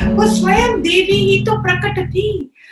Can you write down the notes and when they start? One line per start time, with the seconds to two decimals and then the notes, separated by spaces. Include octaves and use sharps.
0.01 F#3 A3
0.57 C#4
1.11 E1 D3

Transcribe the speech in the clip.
वो स्वयं देवी ही तो प्रकट थी।